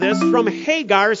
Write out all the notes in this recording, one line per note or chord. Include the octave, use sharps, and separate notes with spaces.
C4
F#3
E4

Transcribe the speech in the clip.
this from Hagar's